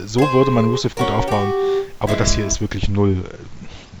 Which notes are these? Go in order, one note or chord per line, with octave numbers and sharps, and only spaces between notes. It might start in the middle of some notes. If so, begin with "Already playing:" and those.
G#4 C5
C#4 F#4 A#4
F#4 G4
E3 F3 G#3 E4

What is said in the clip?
So würde man Rusev gut aufbauen, aber das hier ist wirklich null.